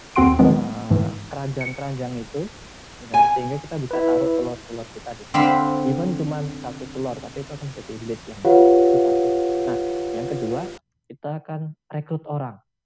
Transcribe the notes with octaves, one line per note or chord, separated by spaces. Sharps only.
D#2 C4 F#4 F#5 C6 D7
D#3 F3 F#3 G#3 B3 C4
G#2 E3
C#7
G#5
E4 B4
D3 C4 C5 F5 B5
F4 G4 B4 C#5 F5 F#5